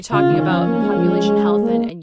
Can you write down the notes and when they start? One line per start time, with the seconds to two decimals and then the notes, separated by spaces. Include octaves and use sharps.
0.11 C#3 F4
0.30 D#3
0.39 C#4
0.49 F3
0.68 A#3
0.82 G#3
0.97 F3
1.10 G#3
1.24 G#3
1.43 G#3
1.62 A#3